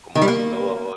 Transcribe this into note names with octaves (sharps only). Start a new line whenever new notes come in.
D#3
G3
A#3